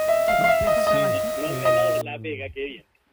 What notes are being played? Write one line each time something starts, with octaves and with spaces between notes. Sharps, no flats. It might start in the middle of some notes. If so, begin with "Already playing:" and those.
Already playing: D#5
E5
F5
F5
E5
D#5
D#5
D#5